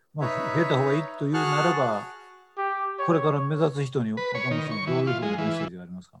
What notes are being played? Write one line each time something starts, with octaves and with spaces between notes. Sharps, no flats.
D#4 B4 C#5 E5
F#4 G#4 A5 C#6 F6 F#6
G4
C#5
B4
C#5
D#3
C#6
E3
F4
G#3
E3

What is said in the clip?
まあ、増えた方がいいというならば、これから目指す人に岡本さん、どういうふうなメッセージがありますか？